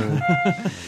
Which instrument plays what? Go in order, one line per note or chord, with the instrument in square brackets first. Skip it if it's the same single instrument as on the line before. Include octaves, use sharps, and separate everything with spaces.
[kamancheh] F5